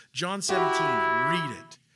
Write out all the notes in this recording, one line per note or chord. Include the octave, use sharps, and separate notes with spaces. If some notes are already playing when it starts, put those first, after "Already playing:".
E4 F#4 G4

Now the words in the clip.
John 17, read it.